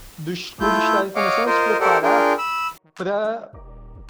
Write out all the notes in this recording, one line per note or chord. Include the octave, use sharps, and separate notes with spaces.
A3 E4 F4 G6
C#5 D#5 F5 F#5 D6
F4 A#4 C5 D#5
G4 A4 A#4 C5 D5 F#5
D4 F4 G#4 A#4 G5
B5 E6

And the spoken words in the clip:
dos clubes estarem começando a se preparar para